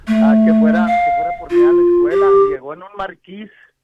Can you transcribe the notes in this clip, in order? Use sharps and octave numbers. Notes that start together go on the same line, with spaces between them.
A3
F5
F4
G4